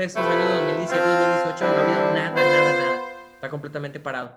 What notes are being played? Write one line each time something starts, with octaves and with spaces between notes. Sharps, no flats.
C3 F3 A3 E4 B4
F3 C4 F4
D3 G3 C4 E4
B3 F4 C5